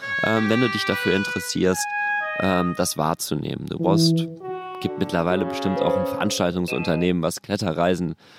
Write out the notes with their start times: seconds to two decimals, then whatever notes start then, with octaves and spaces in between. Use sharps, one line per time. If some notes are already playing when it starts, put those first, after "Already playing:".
0.02 C#5
0.36 G4
0.91 B4
1.72 G#5
2.21 D#5
3.80 E3
4.41 F#4
4.86 D3
5.30 C#3 F#4
5.76 B4 C5
6.68 B2 D#7 E7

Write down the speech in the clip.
ähm, wenn du dich dafür interessierst, ähm, das wahrzunehmen. Du brauchst, gibt mittlerweile bestimmt auch ein Veranstaltungsunternehmen, was Kletterreisen